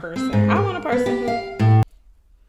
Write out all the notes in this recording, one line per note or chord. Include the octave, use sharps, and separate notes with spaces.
C4
G#2
A#4
B3
G4
F5
A2